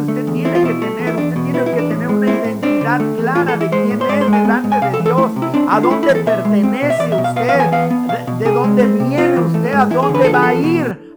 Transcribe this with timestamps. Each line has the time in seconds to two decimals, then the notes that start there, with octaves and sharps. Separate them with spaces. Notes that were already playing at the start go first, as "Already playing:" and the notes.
Already playing: D3
0.08 A3
0.27 E2
0.45 C4 E4
0.55 F4
0.63 B2 E4
0.82 A3
0.99 E2
1.07 E4
1.18 E2 D4
1.36 B2
1.54 B3 E4
1.66 E4
1.72 E2
1.78 D4
1.90 A2
2.09 G#3
2.27 C4 E4
2.44 A2
2.63 C4 D4
2.81 D3
3.00 A3
3.18 E2
3.35 A2 F4
3.48 A4
3.54 E3
3.61 E4
3.72 G#3 C5
3.91 A2
4.01 C5
4.09 G#2 D5
4.21 C5
4.28 G#3
4.33 G#5
4.45 B3
4.64 G#2
4.72 G#5
4.82 C3 F5
4.94 A4
5.00 E3
5.06 A4
5.18 A3 E4
5.36 C3
5.42 E4
5.54 C4 D4
5.73 D3
5.83 F4
5.90 A3 E4
6.03 E4
6.09 E2
6.15 A4
6.26 B2 E5
6.45 G#3
6.63 C4
6.82 B2
6.90 E5
6.99 E2 D5
7.12 E5
7.18 B2
7.24 F5
7.36 B3 F5
7.49 F5
7.54 E2
7.60 G#5
7.72 B3 F5
7.90 B3
8.09 B2 F5
8.27 B2
8.45 C3 G#4
8.64 G#3
8.82 C4
9.00 C3
9.18 C4 F4
9.36 E3
9.54 A3
9.73 G#2
9.90 E2 E4
10.03 G#4
10.09 D3
10.15 B4
10.25 F3 A4
10.34 G#4
10.43 E2 A4
10.64 B2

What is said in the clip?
usted tiene que tener. Usted tiene que tener una identidad clara de quién es delante de Dios, a dónde pertenece usted, de, dónde viene usted, a dónde va a ir.